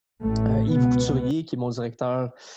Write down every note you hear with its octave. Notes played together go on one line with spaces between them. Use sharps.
A1 A2 A3
C#2 B2 B3